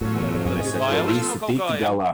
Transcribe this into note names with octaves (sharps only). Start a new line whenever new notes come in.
A2 F#3 A3 C#4 F4
A2
G#2
F#2 G#3 C#4 G#4
G#2
F3 A3 F4 A4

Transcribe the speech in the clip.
Un, un, un Tad es ar to visu no tiku kā, jā, galā.